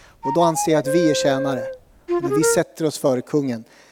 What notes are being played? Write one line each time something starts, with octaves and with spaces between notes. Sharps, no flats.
A#5
A#5
G#5
D#5
C5
F4
F4
G#4
A#4